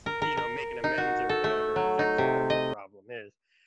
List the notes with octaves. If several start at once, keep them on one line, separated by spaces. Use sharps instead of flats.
A#4
A#4
A#4
D#4
F#4
A4
A3
F#3
D#4
C3
D#5